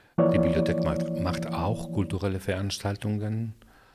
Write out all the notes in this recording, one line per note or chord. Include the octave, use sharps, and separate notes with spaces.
E3 F3 A#3 E4 C#5 D5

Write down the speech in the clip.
Die Bibliothek macht, macht auch kulturelle Veranstaltungen,